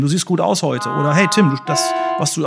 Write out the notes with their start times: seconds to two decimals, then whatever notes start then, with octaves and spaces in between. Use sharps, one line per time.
0.75 G#3
1.67 E4 F4 F#5